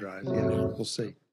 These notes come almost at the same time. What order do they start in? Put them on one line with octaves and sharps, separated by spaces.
C3 F#3 A3 G#2 F2